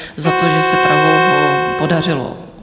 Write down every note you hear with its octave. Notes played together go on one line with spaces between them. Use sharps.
F#4 C5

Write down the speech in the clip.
za to, že se Prahu podařilo